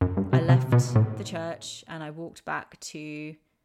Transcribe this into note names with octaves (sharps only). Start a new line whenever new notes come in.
F#2
G2
C3
C3
B2
A2